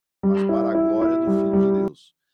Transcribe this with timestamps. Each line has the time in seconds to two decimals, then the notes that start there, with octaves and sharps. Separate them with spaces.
0.23 G3
0.49 E4
0.75 E4
1.01 E4
1.27 G3
1.53 G3